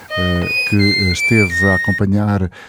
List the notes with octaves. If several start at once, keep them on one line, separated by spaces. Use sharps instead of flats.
D#5
D#7
C7
D7
A#6